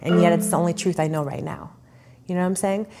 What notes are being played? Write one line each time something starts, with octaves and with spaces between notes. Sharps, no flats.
F3 G#3 A4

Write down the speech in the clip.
And yet it's the only truth I know right now. You know what I'm saying?